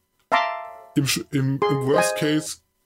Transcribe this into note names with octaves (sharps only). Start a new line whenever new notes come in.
E5 F5 A5 A#5 C6 D6
G#4 C6
C5 D#5 G#5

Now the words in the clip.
Im, im, Im Worst Case